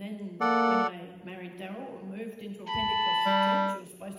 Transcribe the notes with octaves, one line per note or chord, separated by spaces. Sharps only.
A#3 A4 D5 F#5
A5 B5
G3